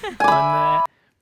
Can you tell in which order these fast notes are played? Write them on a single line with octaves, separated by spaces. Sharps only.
G#5 D6 B5 E5